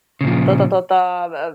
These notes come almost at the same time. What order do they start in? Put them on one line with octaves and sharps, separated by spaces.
C#3 A#2 F3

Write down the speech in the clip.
tota, tota,